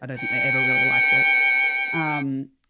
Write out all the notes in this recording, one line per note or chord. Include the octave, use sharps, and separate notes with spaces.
G5 C#7